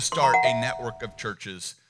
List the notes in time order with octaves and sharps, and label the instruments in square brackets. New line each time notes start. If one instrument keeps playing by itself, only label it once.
[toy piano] C6
A#5
F#5
E5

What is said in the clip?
start a network of churches